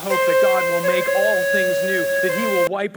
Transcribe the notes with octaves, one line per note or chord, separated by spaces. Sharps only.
C5
C#5
C5
C#5
C5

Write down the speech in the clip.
hope that God will make all things new, that He will wipe